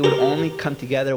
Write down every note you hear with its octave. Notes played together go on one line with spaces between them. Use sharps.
G4 A#4